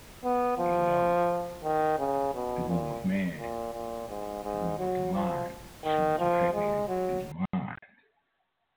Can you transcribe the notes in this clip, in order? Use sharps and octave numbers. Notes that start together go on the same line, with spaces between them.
B3
F3
D#3
C#3
B2
A#2
A#2
A#2
G#2
G#2
F#3
F3
D#3
F3
G#3
F#3